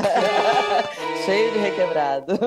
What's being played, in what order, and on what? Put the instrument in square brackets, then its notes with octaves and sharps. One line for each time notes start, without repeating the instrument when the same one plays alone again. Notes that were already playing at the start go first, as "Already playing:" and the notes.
[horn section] G#3 G4 G#4 [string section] D5 A5
[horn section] D#3 B4 [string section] E4 A#4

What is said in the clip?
cheio de requebrado.